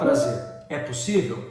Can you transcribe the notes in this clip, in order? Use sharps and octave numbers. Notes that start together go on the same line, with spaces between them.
C#4
D5
E5